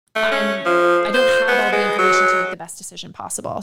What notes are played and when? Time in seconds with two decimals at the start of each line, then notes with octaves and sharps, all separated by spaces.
0.15 A3
0.31 C#4
0.66 F3
1.14 C5
1.48 B3
1.72 G#3
1.98 F#3